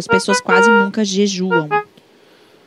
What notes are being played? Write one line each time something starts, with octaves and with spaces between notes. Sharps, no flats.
A#4
B4
A#4
A#4
G#4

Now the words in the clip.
As pessoas quase nunca jejuam.